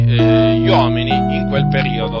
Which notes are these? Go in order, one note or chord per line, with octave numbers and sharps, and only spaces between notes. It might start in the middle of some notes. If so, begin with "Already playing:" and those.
Already playing: A#2 A#3
E4 E5
A#2
G3 F#5
D3
A#4